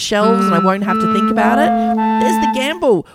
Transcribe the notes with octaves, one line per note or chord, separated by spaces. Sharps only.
G3 E6
A3 E6
F5
A5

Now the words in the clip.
shelves and I won't have to think about it? There's the gamble.